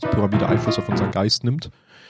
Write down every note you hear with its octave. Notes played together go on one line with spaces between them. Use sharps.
D#4 B4 D5 E5
B1 E2
A#1 D#2 F3 F4
F4 D#5 C#6
B1 F2 B2 F3 G#3 A#3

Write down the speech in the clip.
die Pyramide Einfluss auf unseren Geist nimmt.